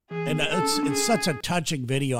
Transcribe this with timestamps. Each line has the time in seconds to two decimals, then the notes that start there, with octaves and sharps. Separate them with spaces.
0.10 E3 G#4
0.27 B3
0.36 A3
0.50 A4
0.62 C#4
0.73 D4
0.83 C#4
0.89 G#4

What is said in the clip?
and it's it's such a touching video.